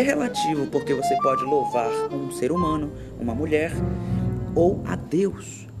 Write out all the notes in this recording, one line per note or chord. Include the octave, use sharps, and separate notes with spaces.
B4
G#5
D#4
A#4
A#4
F5
D6
G#5
A5
A4
F4
C6
F#2
G#1 C#2 A#2 F3 F#3
F1 B1 G#2 F#3
F1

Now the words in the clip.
relativo, porque você pode louvar um ser humano, uma mulher, ou a Deus.